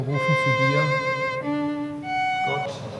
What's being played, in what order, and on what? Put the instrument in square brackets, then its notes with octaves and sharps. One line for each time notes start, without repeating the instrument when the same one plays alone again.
[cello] C5
D4
F#5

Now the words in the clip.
rufen zu dir. Gott,